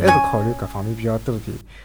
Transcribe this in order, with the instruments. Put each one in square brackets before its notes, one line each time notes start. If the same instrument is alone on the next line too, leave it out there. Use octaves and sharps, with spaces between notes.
[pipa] C#4 C#5 G#5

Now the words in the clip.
还是考虑搿方面比较多点。